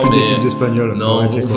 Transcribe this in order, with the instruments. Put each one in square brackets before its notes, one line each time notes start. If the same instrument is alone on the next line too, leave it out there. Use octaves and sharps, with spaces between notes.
[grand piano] D3 A3 C4 C6